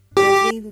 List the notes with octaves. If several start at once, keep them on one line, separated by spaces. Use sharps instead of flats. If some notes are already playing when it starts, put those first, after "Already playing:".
G4